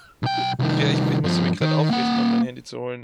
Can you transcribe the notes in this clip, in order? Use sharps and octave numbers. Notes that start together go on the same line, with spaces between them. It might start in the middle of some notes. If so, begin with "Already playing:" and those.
B1 G5
C2 D#3
G2 F3
D#3
A#3 F#5